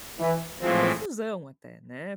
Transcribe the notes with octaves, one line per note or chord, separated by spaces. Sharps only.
E3
A2 E3 F3 G#3 C4